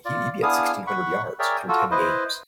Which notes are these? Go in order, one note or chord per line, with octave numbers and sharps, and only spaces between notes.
F4 D5
B3 D4 E4 G#4 F5 D#6
F#5 B5 C#6
G#4 A#4 C#5 D5 E5 G5
F4 F#4 A4
E4 B4 C5 D#5